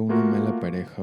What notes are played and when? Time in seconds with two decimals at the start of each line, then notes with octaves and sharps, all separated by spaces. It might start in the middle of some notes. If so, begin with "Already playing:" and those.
0.09 A3 A#3 F4 F#4 A#4